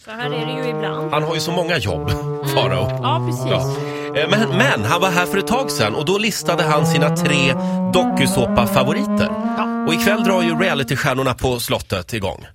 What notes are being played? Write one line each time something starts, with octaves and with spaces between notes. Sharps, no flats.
D3
D#3
D3
D3
D3
C#3
C3
B2
C3
C#3
D3
D3
C#3
C3
D3
D#3
D#3
E3
F3
F#3
B3
F#3
G3
G#3
G3
G#3
G#3
A3
A#3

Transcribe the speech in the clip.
Så här är det ju ibland. Han har ju så många jobb, Farao. Ja, precis. Ja. Eh, Men, men han var här för ett tag sedan och då listade han sina tre dokusåpa-favoriter. Ja. Och ikväll drar ju realitystjärnorna på slottet igång.